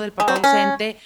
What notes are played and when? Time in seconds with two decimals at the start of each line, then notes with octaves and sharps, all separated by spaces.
0.20 G#3
0.28 C4
0.36 F#3
0.44 C#4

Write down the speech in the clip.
Del papá ausente